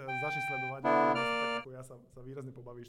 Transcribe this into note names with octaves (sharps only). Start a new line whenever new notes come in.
G5
D3 B3 D4 E4
A#3 D5 F6